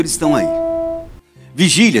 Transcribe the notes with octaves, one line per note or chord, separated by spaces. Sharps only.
E4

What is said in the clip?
eles estão aí. Vigília,